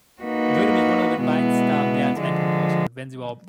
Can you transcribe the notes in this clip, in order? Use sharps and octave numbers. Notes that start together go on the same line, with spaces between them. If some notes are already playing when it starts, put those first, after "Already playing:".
A#3 D#4 F#4 B4
B2 G#3 B3 E4
D3 F3 G#3